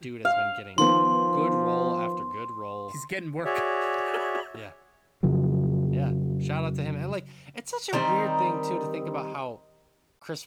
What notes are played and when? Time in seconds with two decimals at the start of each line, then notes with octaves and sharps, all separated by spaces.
0.25 F5
0.78 D#3 F3 B3 C6
3.45 F#4 G#4 C#5 D5 E5
5.23 F2 C#3 F3 F#3
7.93 D#3 G3 C4 D#4